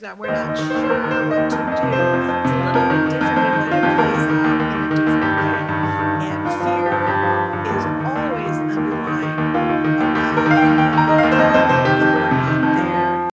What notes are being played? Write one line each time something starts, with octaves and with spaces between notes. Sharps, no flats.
C5
D#2 D#5
D#3 D#5
D#3
C5
D#2
C5
D#2 A#4
D#3 A#4
C5
D#3
D#5
D#2
F2 A#4
F2 D#5
C3
C5
F3
F2
F2
C3
F3
F2 A#4
D#3
D#3
F2
F2 C5
D#3
D#3 F4
F2 G4
D#2 A#4
D#3
D#3
D#2
D#2
D#3
D#3
D#2
G2 G4
D#3
D#3
G2
G2
D#3
D#3
G2
G2 F4
F3
F4
F3
G4
G2
G2 G4
F3
F3
G2
D#2
D#3
D#3
D#2
D#2 F4
D#3
D#3
D#2
D#2
D#3
D#3
D#2
D#2 F4
D#3
D#3
D#2
D#2 G4
D#3
A#4
D#3 F5
G5
D#2
D#2 G5
D#3 A#5
D#3 D#5
F5
D#2
C5
F2 D#5
D#5
F2 C5
C3 C5
D#3 G4
F2
F2
C3
D#3
F2
F3
F3